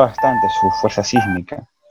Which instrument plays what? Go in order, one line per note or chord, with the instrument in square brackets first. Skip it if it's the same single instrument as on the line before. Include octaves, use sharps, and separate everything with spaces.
[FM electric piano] A5
G5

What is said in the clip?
bastante su fuerza sísmica